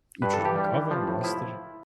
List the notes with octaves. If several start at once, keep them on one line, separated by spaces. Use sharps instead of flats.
G2 B4
A4
E3
G4
G3
E3
F3
A2
F3 E4